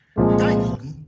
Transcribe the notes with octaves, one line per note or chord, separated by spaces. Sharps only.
C2 A#2 F3 G#3